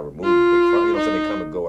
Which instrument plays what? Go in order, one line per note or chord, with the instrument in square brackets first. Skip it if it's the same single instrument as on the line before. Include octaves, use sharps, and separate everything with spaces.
[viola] F4
D#4